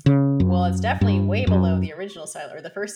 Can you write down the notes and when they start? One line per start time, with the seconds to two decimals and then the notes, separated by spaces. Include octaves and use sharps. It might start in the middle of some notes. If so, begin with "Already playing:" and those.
0.06 C#3
0.40 F#2
1.01 G2
1.47 F#2